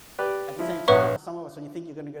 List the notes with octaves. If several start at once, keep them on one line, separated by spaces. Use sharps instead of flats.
G4 B4 D5
F3 E4
A#1 B3 B4 C#5 E5 C#6